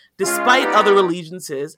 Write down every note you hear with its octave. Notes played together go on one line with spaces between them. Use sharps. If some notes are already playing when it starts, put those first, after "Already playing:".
G#3 C#4 F4
B3 D#4 G4 B4 D5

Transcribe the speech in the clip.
despite other allegiances.